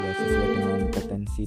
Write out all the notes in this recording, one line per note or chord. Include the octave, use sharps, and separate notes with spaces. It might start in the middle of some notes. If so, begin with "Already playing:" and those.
Already playing: G4
A3
A#3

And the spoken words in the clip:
ya sesuai dengan potensi